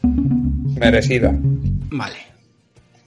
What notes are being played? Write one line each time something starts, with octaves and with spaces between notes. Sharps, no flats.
C#2 B3
C#4
C#3
B3
C#2
C#3
C#2 B3
C#3
C#2 C#4
C#3
F#1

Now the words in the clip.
Merecida. Vale.